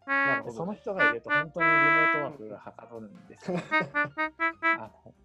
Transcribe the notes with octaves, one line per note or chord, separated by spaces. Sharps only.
C#4
D4
D4
E4
D#4
D4
D#4
E4
E4